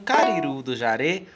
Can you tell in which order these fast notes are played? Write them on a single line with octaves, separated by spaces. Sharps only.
A4 E4 F#4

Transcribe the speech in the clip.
cariru do jaré,